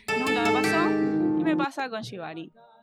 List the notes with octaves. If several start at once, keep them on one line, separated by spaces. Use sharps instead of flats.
G#3 A4
G#2 A4
G#3 A4
D#3 G4
G#3
D#3
F3
F3